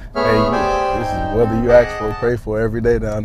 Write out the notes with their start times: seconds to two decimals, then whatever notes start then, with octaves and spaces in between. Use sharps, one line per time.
0.16 A3 B3 G#4 C#5 E5 F6
0.52 G4 C5 D5 G#5 D6 E6
0.98 D#4 G5
1.40 C4 A4
1.68 G#4 D#5 F#5 A5 D6
2.10 A5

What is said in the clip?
hey, you- this is whether you ask for it, pray for it every day down